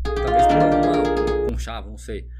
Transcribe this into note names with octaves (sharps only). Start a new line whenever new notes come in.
G#4
G4
F4
D#4
D#3 G3 A#3 D4
F4
G4
G#4
A#4
G#4
G#4
G#4